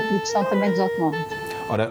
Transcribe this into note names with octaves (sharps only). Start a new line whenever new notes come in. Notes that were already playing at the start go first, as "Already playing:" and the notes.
Already playing: A4
A#4
C5
B4
A#4
A4
A4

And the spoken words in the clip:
produção também dos automóveis. Ora,